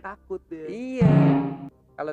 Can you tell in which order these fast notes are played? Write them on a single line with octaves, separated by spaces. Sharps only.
F3 D3 C4 C#4